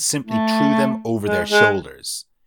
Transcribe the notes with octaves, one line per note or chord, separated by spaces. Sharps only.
A3
G#3
G#3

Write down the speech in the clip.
simply threw them over their shoulders,